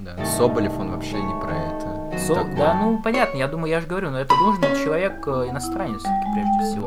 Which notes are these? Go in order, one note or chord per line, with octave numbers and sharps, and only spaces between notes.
D#1 C2 G2 A3 D#4 A6
G#3 A3 C#5
D#3 A4
C#3 F#3 B3 F#4 C5
C#4 A4 G5 A5
C#5
B5
C#4
E2
B3
F#5
E4
D6
G3
G#3
G5
A4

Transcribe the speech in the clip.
да. Соболев, он вообще не про это. Со... Такой... Да, ну, понятно, я думаю, я же говорю, но это должен человек э, иностранец все-таки прежде всего.